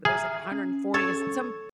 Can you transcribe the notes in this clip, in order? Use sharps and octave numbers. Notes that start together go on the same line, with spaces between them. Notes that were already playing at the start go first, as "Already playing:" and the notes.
G#4 E5 A#5 F6
C#4
A4 C#5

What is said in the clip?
but there's like 140, some